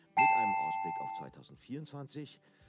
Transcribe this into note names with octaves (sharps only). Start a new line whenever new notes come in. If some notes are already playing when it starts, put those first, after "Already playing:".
G5 A5 C7 E7